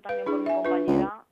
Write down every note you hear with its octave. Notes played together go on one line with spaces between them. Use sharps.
B4 F5
D4 E4 G#4
E5 G#5
D4 F4 B4
C#2